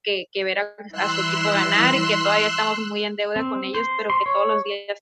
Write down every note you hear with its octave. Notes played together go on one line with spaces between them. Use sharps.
E3 G3 E4 C6 E6 F#6
C4
C5
C6
C#5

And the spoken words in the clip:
que, que ver a, a, su equipo ganar y que todavía estamos muy en deuda con ellos, pero que todos los días